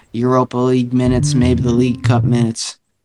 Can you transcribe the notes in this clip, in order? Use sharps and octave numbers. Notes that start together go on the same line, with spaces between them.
G1
D3
F2
C3
C4
A#2
C3